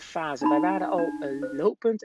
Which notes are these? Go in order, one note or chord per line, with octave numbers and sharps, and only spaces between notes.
D4 D#4 B5
D4
C5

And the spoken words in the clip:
fase. Wij waren al uh, lopend